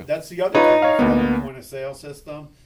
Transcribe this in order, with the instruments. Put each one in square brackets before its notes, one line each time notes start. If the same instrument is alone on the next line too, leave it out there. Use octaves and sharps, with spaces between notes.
[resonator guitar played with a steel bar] D#4 [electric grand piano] F4 B4 C#5
[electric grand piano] C#5 D#5 F5
D2 A#3 B3